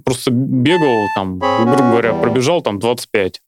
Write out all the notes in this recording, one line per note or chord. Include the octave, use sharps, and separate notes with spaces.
A5
C4 G#4 C#5 B5
C#4 F#4
E2 G3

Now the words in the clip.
Просто бегал там, грубо говоря, пробежал там 25.